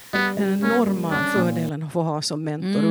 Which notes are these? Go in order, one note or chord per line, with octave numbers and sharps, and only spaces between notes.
G3 B3
G3
A#3 C#4
G3
C#4 D4
A#2